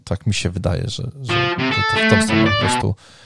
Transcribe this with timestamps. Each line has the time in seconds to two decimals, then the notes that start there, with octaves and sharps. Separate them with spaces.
1.30 F3
1.59 C3
1.72 A4
1.96 A3
2.29 A2
2.46 D5
2.61 B2